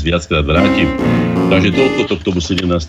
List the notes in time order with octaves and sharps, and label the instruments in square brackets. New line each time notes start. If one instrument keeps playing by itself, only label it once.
[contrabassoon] C2 [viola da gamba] C4 C#4
[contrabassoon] B1 [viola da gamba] F2 A#2 D#3
[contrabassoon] F#2 [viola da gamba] F3
[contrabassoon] F#1 [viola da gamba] D4 G#4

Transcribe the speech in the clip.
viackrát vrátime. Takže toľko to k tomu 17.